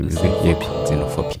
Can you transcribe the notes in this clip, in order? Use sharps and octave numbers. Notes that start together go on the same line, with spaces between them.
A2 E3 G#3 D4
D2 C3 E3
D3